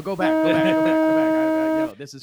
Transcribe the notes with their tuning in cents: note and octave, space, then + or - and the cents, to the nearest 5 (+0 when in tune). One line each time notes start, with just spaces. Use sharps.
D#4 +30